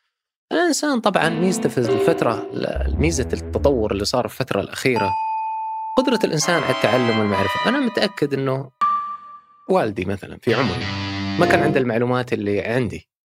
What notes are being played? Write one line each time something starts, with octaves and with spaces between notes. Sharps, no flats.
A3 B3 F4
D#4 F#4 G4 C#5 F5
C2
E2
D2
A5
C#4 D#4 E5 G5 C6
D5 D#5 B5
D6
B2
G2
C2 F4